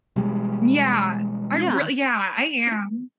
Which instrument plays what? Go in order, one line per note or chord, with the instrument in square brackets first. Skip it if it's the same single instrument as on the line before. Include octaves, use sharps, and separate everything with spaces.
[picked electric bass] B2 E3 G3 G#3